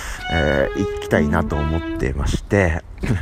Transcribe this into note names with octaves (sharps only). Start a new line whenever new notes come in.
F#5
G#4
A3
E4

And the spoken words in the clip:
えー、行きたいなと思ってまして、